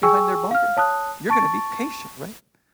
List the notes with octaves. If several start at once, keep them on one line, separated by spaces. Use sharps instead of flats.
G#4 G5 G#5 C#6 E6
F5 F6
C#5 A5 D#6 F#6
A5 C#6 A6 D7